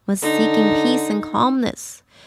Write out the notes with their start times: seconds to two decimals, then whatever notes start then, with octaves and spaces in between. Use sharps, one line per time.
0.23 D3 D#4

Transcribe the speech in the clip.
was seeking peace and calmness,